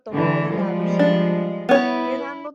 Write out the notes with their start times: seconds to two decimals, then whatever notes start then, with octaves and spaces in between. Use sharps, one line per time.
0.12 D3 E3
0.51 F3 G3 G#3
0.99 D4
1.69 B3 E4 C#5